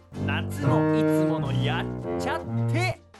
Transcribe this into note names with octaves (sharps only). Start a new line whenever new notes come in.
G1
D#3
B1
F2
A#2